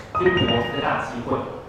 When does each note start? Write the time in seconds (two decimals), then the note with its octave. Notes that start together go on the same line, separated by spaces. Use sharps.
0.15 D#6
0.26 A#6
0.37 F7
0.48 F7